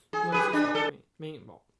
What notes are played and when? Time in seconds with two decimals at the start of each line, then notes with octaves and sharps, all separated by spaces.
0.13 G#4
0.32 G4 G#4 B4
0.53 D4
0.75 A4